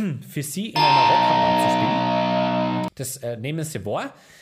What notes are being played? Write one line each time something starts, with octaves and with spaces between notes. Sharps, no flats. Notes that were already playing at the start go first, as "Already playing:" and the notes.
F4 G4 A5 A#5
B1